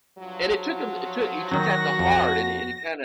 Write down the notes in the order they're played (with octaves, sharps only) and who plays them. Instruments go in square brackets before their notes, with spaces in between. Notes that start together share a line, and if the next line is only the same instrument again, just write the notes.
[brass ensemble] G2 F3 F#3
[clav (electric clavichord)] D#3 F#3 [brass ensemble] F#4 [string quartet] A#6
[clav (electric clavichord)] F2